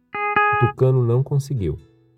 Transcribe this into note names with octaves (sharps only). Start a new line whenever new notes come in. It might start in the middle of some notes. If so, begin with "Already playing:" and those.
G#4
G#4